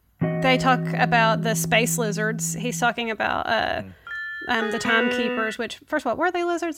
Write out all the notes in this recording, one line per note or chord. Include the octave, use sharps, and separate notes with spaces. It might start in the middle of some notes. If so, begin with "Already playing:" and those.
E3 C4 F#4 D#5 F#5
F6 A6
G#4 F#6 A#6
B3 B4 F#5 B6 E7 F7